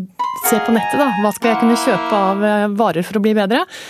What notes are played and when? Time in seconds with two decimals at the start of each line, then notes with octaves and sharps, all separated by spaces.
0.19 B5 C6
0.44 F#4 G#4 A#4 D#5 F5
0.77 G#5 A#5
1.43 A#3 E4 A#4 C5 F#5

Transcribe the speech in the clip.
se på nettet, da. Hva skal jeg kunne kjøpe av eh, varer for å bli bedre?